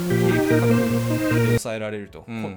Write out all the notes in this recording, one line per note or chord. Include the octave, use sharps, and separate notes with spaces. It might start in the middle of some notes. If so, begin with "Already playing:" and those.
Already playing: F3
A#2 G4
D#4
A#2 A#4
A#3 C5
A#2
D#4
A#2 A#4